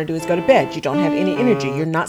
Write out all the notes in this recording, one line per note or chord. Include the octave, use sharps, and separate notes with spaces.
G#2 C#3 E3 E4 C5 A5
D4
C#3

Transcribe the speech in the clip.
to do is go to bed. You don't have any energy. You're not